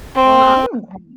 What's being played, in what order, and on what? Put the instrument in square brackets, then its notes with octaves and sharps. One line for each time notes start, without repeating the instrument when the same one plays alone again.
[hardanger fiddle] C4